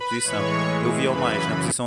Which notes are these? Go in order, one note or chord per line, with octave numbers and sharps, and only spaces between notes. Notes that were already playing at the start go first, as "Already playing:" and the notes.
Already playing: B4 B5
A2 E3 G#3 C#5 C#6
F#2 C#3 E3 B4 B5